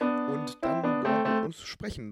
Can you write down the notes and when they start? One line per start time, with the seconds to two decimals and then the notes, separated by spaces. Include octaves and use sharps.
0.01 B3 D4
0.63 C4 E4
0.83 B3 D4
1.05 A3 C4
1.25 A3 C4